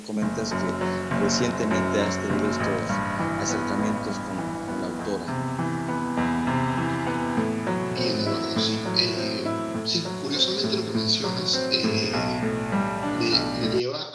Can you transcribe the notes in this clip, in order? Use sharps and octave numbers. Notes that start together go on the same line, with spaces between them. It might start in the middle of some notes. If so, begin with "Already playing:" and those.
F#1
F#2
F#3
F#1
F#1
F#2
F#3
F#1
A1
G2
E3
B3
A1
G2
E3
B3
E2
C3
E3
B3
E2
C3
E3
B3
A2
F#3
C4
E4
A2
F#3
C4
E4
A2
F#3
C4
A2
A2
F#3
C4
A2
B1
A2
G3
D4
B1
A2